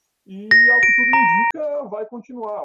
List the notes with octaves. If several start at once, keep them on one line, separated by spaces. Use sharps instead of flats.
A#6
D7
A#5